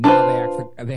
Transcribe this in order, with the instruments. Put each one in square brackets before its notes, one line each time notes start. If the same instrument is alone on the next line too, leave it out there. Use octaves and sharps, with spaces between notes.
[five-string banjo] D4 F4 A4 B4 C5